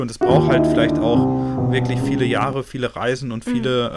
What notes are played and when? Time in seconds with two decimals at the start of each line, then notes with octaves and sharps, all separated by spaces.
0.21 F#4
0.29 D#2 F4
0.47 E4
0.57 D#4
0.72 D3
0.86 D4
1.14 C2 C4
1.57 B2
2.00 C#2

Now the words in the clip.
Und es braucht halt vielleicht auch wirklich viele Jahre, viele Reisen und viele, mhm.